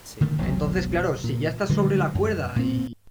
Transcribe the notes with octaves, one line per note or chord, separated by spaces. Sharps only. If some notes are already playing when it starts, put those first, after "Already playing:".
D3 D#3 A3
E1 B1 F#2 F#3
A#2
D3 E3 F#3 G#3
F#2
A#2 C4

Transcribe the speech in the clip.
Sí. Entonces, claro, si ya estás sobre la cuerda y,